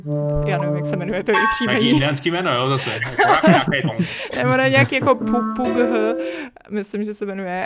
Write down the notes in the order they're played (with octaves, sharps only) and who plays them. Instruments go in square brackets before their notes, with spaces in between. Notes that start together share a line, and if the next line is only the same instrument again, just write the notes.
[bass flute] D3
[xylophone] A5 C#6 G6 G#6 A#6
[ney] D4
A3
[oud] E4 F#4 [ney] C5